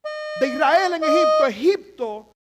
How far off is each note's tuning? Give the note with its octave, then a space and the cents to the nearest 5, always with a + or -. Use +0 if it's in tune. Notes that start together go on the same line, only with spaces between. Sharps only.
D#5 -35
D#5 -5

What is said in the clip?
de Israel en Egipto, Egipto